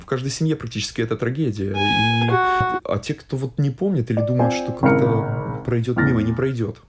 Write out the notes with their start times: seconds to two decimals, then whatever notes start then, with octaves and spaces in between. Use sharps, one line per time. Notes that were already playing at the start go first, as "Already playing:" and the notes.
1.76 G#5
2.31 F#4
4.17 D5
4.39 C4 F4 C5 D5 G#5 A5
4.83 G#1 C#3 E4 A#4 F6 C#7
5.96 E2 A2 F6 A6 A#6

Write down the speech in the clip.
В каждой семье практически это трагедия. И... А те, кто вот не помнит или думают, что как-то пройдет мимо, не пройдет.